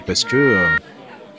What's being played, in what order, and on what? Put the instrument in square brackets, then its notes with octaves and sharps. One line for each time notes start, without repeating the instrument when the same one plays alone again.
[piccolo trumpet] A#4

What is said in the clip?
parce que